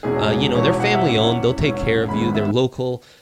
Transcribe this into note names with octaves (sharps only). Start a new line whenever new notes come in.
E1 E2 B2 G#3 C#4 G#4
E1 E2 B2 C#5
F#5
E5
E2 E3 C#4 F#5
E1 E2 E3 C#4
G#1 G#2 G#3 B3 B5
E5